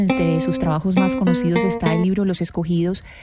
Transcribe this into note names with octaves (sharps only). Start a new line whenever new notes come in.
C4
C4
B3
A#3
A3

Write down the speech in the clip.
Entre sus trabajos más conocidos está el libro Los Escogidos,